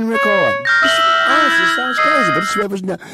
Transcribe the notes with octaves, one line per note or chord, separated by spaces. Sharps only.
C#5
F6 G6 A#6
E5 E6 F#7 G7
E4
G#6
D#5 E6 C7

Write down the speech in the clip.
and record." This, honestly, it sounds crazy, but this was